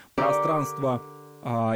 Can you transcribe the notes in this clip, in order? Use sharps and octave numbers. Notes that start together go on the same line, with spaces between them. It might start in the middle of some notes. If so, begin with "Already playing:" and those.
D3 G4 A#4 D5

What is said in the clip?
пространство а,